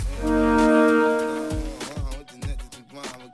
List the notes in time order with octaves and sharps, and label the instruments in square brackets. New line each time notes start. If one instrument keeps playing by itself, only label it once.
[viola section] A#3 D#4